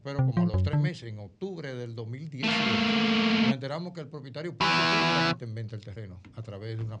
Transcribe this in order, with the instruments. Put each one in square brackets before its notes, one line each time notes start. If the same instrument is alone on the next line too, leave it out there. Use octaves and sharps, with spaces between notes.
[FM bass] C3
F3
F#2
D3
[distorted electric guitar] A3 A#3
[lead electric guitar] E2 E3